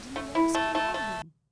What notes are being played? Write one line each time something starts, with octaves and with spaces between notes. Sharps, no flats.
A3
E4
A3
A3
A3